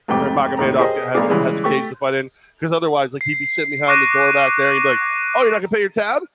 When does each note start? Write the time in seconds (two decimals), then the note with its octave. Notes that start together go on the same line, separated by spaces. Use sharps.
0.08 F2 G#2 C3 A3 G5 D6
0.57 D#2 A2 A#5
0.79 G4 G#4 A#4 C5 D#5
1.14 B1 A3 A#3 D4 G#4 D6
1.30 C#3 E3 G3 G#3
1.64 A3 G4 C#6
3.21 C7
3.88 C#6 D6 F#6 A#6 D7 D#7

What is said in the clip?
uh, Magomedov has has a cage to fight in because otherwise like he'd be sitting behind the door back there and he'd be like, "Oh, you're not gonna pay your tab?